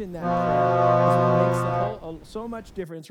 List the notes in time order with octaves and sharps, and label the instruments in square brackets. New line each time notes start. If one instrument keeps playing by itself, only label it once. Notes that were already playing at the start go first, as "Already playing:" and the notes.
[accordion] B2 F3